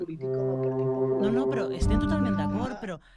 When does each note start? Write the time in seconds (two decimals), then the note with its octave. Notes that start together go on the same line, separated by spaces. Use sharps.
0.15 C3
1.82 G#2 G3 D4